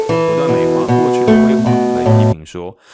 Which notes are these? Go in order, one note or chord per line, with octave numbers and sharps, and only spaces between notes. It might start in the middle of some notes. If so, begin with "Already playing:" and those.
Already playing: A4
E3
B2
B2
A3
B2
A2